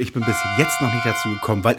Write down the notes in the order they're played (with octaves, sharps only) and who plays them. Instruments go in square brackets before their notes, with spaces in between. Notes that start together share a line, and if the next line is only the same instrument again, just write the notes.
[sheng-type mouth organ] F5 F#5 C6 D6 F6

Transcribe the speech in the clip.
ich bin bis jetzt noch nicht dazu gekommen, weil